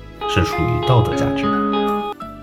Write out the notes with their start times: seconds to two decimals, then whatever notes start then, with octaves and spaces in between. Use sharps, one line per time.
0.21 G#4
0.52 F4
0.83 G#4
1.13 C#4
1.43 G#3
1.73 G#4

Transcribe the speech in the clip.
是属于道德价值。